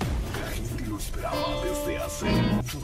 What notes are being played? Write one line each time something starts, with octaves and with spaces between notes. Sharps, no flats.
D4 C5
A#1 B2 G#3 D#4 E4